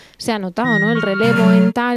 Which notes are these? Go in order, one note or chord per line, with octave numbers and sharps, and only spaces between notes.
E3 A#6
C#6 F6
C3 G3
F#3 G#3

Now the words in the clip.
se ha notado, ¿no? El relevo en tal.